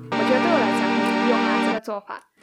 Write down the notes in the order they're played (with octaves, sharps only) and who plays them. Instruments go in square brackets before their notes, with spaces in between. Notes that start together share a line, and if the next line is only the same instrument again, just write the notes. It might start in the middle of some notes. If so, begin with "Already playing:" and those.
[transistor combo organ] G3 A#3 D4 A#4